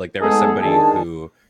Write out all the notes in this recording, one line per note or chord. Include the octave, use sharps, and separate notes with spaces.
G#3 A3 B3 D#4 G#4 A4
D#3 D4 G#4 A5